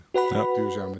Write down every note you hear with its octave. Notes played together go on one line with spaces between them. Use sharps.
F#4 B4 F#5 B5